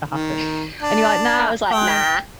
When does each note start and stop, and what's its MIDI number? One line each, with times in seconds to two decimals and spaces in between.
0.08 0.66 51
0.83 1.46 62
1.70 2.17 79